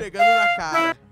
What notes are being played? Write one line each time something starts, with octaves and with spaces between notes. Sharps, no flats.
F5
E4